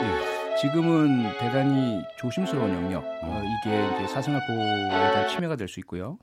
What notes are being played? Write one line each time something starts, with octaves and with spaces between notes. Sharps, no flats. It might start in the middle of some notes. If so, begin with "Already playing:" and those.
Already playing: C#4 F#4 A4
D#5
E5
F#5
C#4 G#4
E5
E5
A3 C4 F#4 A4
E5
G#5
C4 D#4 F#4 A4 F#5
A5
F#5
F#5
A3 C#4 F#4 A4 F#5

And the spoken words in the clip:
예. 지금은 대단히 조심스러운 영역. 어, 어. 이게 이제 사생활 보호에 대한 침해가 될 수 있고요.